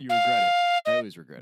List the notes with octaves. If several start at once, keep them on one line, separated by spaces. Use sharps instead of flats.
F5
D#5